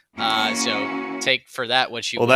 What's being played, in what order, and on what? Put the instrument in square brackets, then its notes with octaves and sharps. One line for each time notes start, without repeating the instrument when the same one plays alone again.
[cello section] E3 A#3 C#4 F#4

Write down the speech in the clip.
Uh, so take for that what you well will.